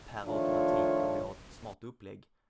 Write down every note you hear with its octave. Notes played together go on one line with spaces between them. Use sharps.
D#3 F3 A3 D4 F4 C#5